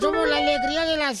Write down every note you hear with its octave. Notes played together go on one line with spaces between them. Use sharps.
G4
A4
B4
F#5